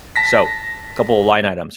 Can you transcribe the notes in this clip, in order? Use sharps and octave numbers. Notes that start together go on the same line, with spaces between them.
A5 A#6 B6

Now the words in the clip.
So, a couple of line items.